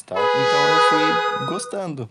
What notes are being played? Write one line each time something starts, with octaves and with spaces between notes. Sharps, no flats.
G#4 B4 B5
D#6